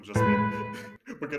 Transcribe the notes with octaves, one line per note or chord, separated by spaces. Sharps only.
A2 A3 B4
G#3